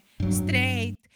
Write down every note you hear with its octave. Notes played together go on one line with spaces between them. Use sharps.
G2 F#3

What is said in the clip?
straight,